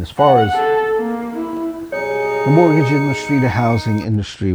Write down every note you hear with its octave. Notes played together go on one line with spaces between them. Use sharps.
F#5
A4
A#3
E4
B1 G3 D#4 G#4 C#5 C#7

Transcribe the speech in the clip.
as far as the mortgage industry, the housing industry